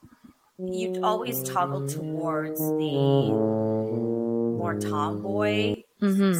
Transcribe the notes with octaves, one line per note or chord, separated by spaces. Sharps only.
F#3
C3
C#3
D#3
D#3
C#3
A2
A#2
G#2
G#2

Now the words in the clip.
you always toggle towards the more tomboy Mhm.